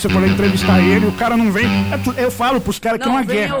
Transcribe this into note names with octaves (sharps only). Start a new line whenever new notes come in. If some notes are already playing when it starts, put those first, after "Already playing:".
F#2
G2
G2
F#2
G2